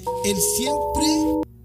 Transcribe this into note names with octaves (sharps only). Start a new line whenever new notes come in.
B4 A#5
G#4
D5 A5
D#4 A#5
B4